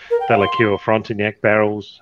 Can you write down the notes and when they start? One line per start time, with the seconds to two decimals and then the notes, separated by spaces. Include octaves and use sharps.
0.10 A#4
0.20 G5
0.30 F5
0.39 C6